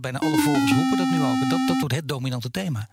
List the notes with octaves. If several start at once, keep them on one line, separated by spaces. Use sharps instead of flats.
D#4
D#4
D4
C#4
C4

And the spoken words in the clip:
Bijna alle volgers roepen dat nu ook. Dat, dat wordt het dominante thema.